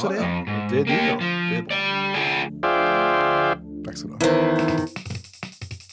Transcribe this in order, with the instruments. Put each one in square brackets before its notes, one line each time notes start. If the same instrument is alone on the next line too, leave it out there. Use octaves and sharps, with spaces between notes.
[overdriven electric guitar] F2
G#2
A#3 G4
F3
G3 D5
F4 G#4
[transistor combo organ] F4 G#4 C5 D5 E5 G5
[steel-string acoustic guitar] E2 D#3 [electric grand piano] E4 B4 C5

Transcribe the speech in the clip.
så det. ja. Men det du gjør, det er bra. Takk skal du ha.